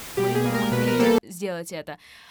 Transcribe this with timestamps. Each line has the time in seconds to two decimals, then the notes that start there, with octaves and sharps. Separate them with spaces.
0.17 B2 G4
0.28 G4
0.35 G#4
0.44 G3 A#3
0.54 A#4
0.72 B2 B4
0.87 A#4
0.99 G3 A#3 A4